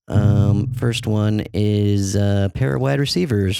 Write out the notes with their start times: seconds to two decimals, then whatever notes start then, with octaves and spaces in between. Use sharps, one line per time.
0.14 F1 A2 C3 A#3